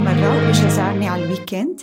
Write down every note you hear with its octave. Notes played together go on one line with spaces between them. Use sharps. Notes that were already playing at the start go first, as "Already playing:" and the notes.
Already playing: G#2 D#3 A#3
A#4
C5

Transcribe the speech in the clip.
مرة وإجا زارني على الويكند